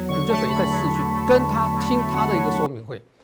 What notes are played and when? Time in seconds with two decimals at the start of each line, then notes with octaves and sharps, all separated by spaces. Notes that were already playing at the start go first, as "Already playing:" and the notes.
Already playing: E2 F#3
0.09 D3 C#6
0.29 A3 A5
0.50 E2 B5
0.70 F#3
0.91 D3
1.12 A3
1.32 E2
1.53 F#3
1.73 D3
1.94 A3
2.14 E2 F#5
2.34 F#3